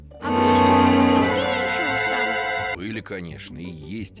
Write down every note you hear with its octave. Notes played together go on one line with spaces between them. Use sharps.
F#2 D#3 G#3 A3 B3 C#4
A4 C5 F5 F#5 B5